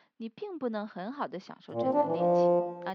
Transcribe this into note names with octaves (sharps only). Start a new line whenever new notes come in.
A#2
C4
D4
E3
F3